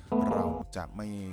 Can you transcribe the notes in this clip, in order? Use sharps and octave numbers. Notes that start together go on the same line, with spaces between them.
A3 B3
G#3 A#3